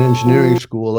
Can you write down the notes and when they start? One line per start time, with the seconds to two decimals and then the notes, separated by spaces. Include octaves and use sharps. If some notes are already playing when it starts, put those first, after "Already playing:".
Already playing: A4 C#5
0.26 F3